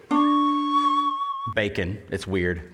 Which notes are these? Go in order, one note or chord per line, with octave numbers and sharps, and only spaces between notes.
D4 C#6